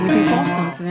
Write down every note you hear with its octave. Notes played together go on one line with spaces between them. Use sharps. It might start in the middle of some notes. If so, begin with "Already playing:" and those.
Already playing: A2
F3 D#4
F3 D4
F3 D4